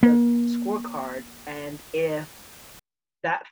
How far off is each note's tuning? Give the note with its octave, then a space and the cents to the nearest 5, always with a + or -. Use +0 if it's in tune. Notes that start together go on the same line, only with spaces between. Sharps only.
A#3 +35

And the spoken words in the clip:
the scorecard, and if that